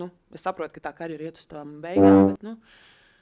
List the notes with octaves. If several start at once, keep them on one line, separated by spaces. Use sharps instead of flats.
G2